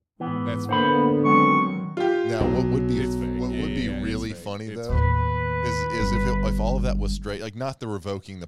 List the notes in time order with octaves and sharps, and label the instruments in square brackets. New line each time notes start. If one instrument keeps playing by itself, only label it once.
[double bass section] G#2 [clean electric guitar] E3 B3
[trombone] D3 [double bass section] A#3 B3 [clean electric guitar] C5 F#5 B5
[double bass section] D#3 F#3 [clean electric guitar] G#3 B3 C4 [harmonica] C#6
[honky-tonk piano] F4 G4
[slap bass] B1 [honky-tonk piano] F#3
[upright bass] D#2 A2 [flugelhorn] B4
[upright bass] G1 G3